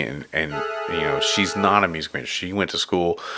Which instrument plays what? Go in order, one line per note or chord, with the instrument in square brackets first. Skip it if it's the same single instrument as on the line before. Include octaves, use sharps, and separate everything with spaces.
[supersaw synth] G#4 A4 E5 D#6 F6 F#6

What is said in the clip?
and and you know she's not a music major. She went to school